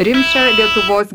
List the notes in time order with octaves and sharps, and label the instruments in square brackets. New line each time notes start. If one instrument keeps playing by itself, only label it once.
[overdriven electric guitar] E4